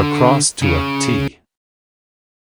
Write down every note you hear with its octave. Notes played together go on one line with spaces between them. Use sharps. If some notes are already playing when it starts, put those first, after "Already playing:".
Already playing: D3
C#3